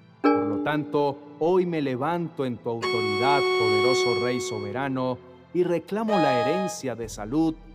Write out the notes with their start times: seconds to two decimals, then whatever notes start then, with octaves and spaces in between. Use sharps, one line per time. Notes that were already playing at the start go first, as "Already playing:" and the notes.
0.24 D4 G#4 A#4 D5 G#5
2.81 F#4 C#6
6.08 D#5 G#5